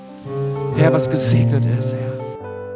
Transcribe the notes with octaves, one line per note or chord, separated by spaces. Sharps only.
C#3
C3
A#2
C3